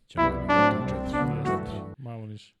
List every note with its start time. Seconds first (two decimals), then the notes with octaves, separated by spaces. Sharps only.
0.16 C2 B2 G3 B3 E4
0.49 A2 F#3 A3 C4 D4
0.81 C2 C3 G3 C4
1.13 D2 D3 F#3 B3 D4
1.45 G2 E3 A3 F#4